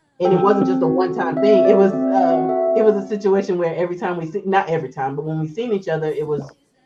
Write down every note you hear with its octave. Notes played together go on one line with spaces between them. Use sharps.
A4 G5
C4
C4
F#4
A4
C4
C4 E5
F#4
D5
A4
C4 E5
C4
F#5
F#4
A4 E5
C4